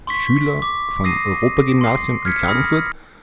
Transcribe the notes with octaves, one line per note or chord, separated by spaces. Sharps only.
C6 C#6 B6
D6
D#6 A#6 C7 D#7
C6 C7
F6 G#6 B6 C#7
B5 D#6 F6 A#6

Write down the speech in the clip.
Schüler vom Europagymnasium in Klagenfurt.